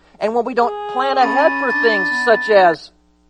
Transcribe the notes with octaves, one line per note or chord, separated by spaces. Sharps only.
G#4
C#4 B5 A6 D#7
D4 A6
B3
D#4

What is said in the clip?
And when we don't plan ahead for things such as